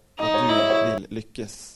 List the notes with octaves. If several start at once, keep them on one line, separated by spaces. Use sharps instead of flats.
D#4 D#5
C#5
E4 D#5
C#5
C#5